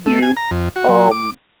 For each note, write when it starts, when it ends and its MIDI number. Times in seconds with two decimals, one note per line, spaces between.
0.06 0.19 57
0.23 0.32 80
0.37 0.51 82
0.51 0.69 41
0.76 0.88 66
0.89 1.09 54
1.11 1.30 86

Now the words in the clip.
you. Um,